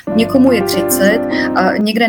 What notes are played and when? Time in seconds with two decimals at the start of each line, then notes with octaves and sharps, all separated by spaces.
0.07 G1 G2 F3 D4
0.48 F4
0.61 G4
0.73 D4 F4
0.90 C4
1.11 D4
1.31 C4 D#4